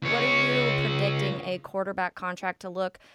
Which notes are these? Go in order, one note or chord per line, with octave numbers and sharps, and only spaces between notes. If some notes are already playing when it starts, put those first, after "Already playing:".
C#2 C#5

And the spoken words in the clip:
What are you predicting a quarterback contract to look